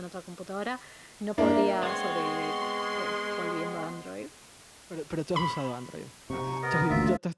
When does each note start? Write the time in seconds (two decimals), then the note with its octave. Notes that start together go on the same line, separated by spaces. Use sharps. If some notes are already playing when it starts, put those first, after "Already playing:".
1.38 A#3 D4 E5
1.83 G#3 B3 C4 C#5 C6
5.36 B5
6.30 C3 D#4 C#6
6.62 B3 A#4 D#5
6.90 A1 D2 A#2 F4 E5